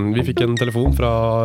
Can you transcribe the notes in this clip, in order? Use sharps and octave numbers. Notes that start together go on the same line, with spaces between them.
F2
F4
A#6
C#2